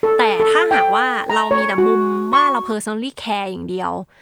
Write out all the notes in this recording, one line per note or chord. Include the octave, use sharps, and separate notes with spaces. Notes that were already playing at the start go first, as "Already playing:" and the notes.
A4
A4
G5
A#5
C#5
F#4
C#6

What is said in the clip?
แต่ถ้าหากว่าเรามีแต่มุม ว่าเรา personally care อย่างเดียว